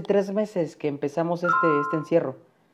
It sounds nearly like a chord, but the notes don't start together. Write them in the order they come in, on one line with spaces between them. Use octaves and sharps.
F6 E6 C6